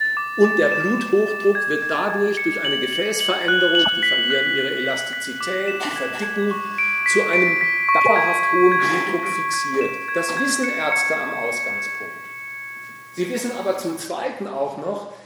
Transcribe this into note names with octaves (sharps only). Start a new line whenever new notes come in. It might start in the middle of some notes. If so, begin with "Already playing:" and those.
Already playing: A6
D6
D6
E7
E7
A6
G#6
G#6
G#6
C#7
F#7
F#7
F#7
F#6
F#7
B6
F#6
F#7
B6
B6
D6
E7
G#6
G#6
C#6
D7
B6
D7
B6
C#6
G#6
G#6
G#6
G#6
D7
G#6
E7
G#6
G#6
C#7
C#7